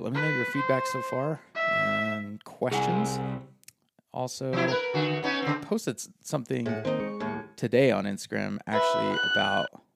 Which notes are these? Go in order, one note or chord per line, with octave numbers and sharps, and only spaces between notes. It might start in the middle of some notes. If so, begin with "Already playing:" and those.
B4
C5
E5
C2 G#4 F#5 G#5
F3 E4
A#4 B4
D3 F#4
B3 C#4 D#4
C#3 C4
A2 G#4 F#5
D#3 A#3 C4 D#4
G#3 C#6
D#2 A2
B4 E5
F#6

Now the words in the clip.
Let me know your feedback so far and questions. Also, posted something today on Instagram actually about